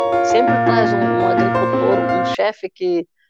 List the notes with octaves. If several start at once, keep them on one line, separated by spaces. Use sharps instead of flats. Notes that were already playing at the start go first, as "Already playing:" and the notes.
Already playing: F4 A#4 C#5
F4
F4
A#2
A#2
A#2
A#3
F4
A#2
C5
C4
F5
F5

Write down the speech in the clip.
sempre traz um, um agricultor, um chefe que